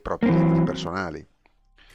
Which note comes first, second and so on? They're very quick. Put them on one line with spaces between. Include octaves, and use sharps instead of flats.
A#3 C4 E3 F#3